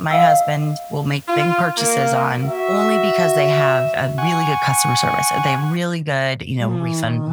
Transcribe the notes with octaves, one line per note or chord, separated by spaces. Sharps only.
D#5 F5 F#5 E6
F4
A#3
F#4 E5
F#5 G#5 C#6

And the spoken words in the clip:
my husband will make big purchases on only because they have a really good customer service they have really good, you know, refund Mm.